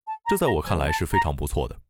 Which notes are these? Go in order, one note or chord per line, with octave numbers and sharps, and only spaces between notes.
A5
A#5
A#5
F2 C#3 F3 G#3 G#5
A5
A#5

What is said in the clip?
这在我看来是非常不错的。